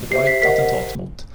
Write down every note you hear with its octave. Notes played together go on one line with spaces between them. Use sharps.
G4 C5 E5 C7
B6
A#4 D#5 F#5 B6